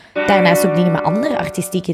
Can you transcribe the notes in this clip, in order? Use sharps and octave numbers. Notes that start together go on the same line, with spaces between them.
G3 D4 F#4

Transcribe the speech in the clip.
daarnaast ook dingen met andere artistieke